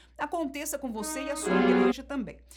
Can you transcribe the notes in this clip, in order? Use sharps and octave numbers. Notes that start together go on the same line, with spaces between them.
D#4
F#3 G3 B3 F4 F#4 G#4